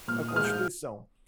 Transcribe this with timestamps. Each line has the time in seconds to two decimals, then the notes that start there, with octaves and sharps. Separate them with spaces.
0.08 A#2 F6
0.28 D#6
0.33 G#3 F6
0.44 G6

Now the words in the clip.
a Constituição.